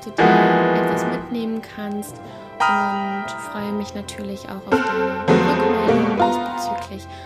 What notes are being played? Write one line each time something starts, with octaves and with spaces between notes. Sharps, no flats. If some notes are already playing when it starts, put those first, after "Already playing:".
E3 F3 G#3 A#3 B3 F#4
G5 A#5 B5 D#6 F6
C4 A4 F6 F#6
F3 F#3 G#3 A3 B3 C4
B2 G3 A3 A#3
B3 F4 A#5